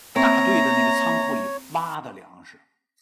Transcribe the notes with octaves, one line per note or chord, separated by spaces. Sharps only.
A#3 C4 C#5 E5 A#5